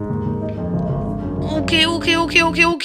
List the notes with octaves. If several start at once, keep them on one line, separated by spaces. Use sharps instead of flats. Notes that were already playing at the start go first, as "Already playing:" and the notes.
Already playing: G#2
D#2
D#2
D#4
F2
G#1
G#1
D3
F#2
G#1
F#2
G#2
D4
B1
B1
F2